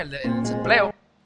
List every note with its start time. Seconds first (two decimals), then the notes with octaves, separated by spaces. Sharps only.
0.24 A#2 C4
0.44 G#3
0.51 C4
0.64 G#3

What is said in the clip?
El, desempleo.